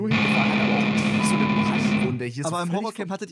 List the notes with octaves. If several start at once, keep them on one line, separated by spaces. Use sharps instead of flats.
D2 G#2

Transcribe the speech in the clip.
nur hingefallen, hat aber auch wie so eine Brandwunde hier Aber so im Horrorcamp hattet